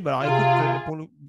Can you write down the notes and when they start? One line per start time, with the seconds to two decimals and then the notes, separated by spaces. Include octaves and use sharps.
0.23 C3 F4 G#4